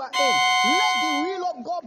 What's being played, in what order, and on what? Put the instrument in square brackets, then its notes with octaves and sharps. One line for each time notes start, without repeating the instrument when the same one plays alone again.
[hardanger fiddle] F#5 C6